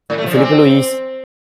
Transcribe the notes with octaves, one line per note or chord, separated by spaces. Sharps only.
A2
A3
F3
A#2
C4